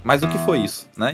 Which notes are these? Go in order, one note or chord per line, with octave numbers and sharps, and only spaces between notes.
E2